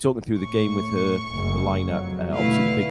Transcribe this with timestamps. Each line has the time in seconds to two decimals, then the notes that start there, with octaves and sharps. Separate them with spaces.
0.38 A2 C#6
1.29 F#1 D2
1.88 F2 F#3
2.33 B2 D3 A3 E4 B4 F5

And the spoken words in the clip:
talking through the game with her, the lineup, uh, obviously the big